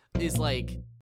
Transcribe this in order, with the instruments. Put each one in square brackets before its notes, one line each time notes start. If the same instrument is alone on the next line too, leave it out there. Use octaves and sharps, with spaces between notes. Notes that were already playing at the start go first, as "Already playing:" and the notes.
[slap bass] B1 F3
[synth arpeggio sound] A#2